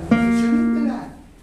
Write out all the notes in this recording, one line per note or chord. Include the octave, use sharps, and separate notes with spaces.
A#3